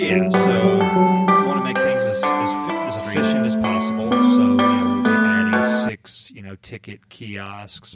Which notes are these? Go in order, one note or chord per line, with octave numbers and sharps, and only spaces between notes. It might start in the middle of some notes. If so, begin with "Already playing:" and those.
Already playing: F#3 G3 E4
F#3
G3 B3
G3
A4
F#3
G3 G4
C4
D3
E4
C3 A3
F#3
G3 B3
G3
A3 B3
B2